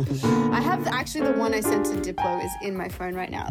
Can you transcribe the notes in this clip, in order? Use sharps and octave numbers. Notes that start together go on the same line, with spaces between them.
A#2 D3 A#3 B3
A3 C4 C#4
D4 F4 G4 G#4
G5 G#5 A#5